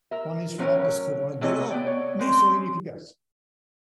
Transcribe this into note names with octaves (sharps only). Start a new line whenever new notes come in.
A#4 E5
A2 F#3 C#4 A#4 C#5 G5
C3 A3 F#4 G#4 C#5 D#5
B3 D5 G5
C#5
G#3 C4 C#4